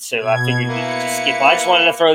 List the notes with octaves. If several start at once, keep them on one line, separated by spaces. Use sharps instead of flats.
B2 G#6
A#3 E4 B4 C#7